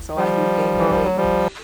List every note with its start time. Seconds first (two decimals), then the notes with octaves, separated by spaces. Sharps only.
0.17 F3 G3
0.78 E3
0.91 F3
1.04 F#3
1.17 F3 G3